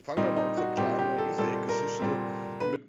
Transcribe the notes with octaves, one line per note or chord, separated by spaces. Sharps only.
A#2 G3 C4 D#4
D#4
F#4
A#2 G3 C4 G4
G4
A4
A#2 G3 C4 A4
A#4
A#2 G3 C4
D3 B4